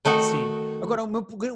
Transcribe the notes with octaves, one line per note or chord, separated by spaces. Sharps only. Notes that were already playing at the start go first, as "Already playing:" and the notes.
D#3 A3 D#4 F#4